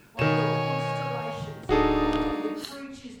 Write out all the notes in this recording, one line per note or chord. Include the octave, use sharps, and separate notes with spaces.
B2 D#3 C#5 G#5 E7
D1 D4 D#4 F#4 G#4 A4